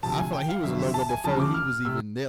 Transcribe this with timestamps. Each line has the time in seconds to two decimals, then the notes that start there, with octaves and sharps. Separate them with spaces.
0.03 D2 C3 F3 A5
0.19 G#5
0.33 G5
0.48 F5
0.63 F2 D3 F#3 E5
0.79 E5
0.94 A5
1.09 G#5
1.24 D2 C#3 F3 A5
1.39 D6
1.54 F6
1.85 C3 E6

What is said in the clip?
I feel like he was a logo before he was even there.